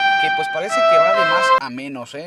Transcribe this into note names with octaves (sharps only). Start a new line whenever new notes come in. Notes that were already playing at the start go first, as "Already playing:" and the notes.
Already playing: G5
E5
C5